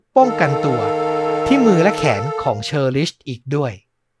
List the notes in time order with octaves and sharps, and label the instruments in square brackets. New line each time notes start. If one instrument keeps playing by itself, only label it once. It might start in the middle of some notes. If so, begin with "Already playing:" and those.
[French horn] D#3 [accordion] A4 [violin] A#4 F5